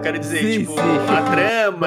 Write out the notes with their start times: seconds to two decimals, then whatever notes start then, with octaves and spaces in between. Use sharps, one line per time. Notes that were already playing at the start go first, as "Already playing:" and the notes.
Already playing: A2 G3 B3 D4
0.77 A2 G3 B3 D4
1.07 A3 C4
1.26 C4